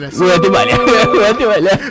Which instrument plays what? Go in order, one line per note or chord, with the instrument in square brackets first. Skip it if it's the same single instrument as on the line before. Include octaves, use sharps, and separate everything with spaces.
[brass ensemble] B3 [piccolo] D6